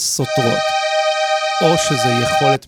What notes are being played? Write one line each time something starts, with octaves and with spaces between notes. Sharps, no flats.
D#5 G5